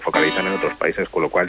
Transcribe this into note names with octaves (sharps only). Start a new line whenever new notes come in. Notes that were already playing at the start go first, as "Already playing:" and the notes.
B3 D4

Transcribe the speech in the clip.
focalizan en otros países, con lo cual